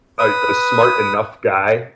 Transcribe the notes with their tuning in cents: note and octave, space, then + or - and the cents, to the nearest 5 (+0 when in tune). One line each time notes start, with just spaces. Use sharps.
B4 +0 D#6 +0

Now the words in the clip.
a, a, smart enough guy.